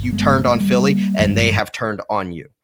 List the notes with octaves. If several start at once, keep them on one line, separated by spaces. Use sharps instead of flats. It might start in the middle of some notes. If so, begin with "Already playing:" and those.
Already playing: G1
G#3 B3
A#3
G#3
G3 A#3
G#1 G2 E3 G#3